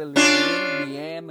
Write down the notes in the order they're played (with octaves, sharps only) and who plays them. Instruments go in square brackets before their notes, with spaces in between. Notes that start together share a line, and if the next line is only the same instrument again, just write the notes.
[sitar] C#4 D4 F4